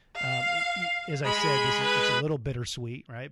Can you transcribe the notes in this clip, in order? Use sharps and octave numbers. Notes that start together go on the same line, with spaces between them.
F5
G#3 B5
B4